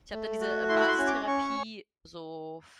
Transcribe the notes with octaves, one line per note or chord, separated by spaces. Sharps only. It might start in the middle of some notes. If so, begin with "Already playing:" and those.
A3
F#4
E4 C6
B5
C6
C#4
D6
C#4 C#6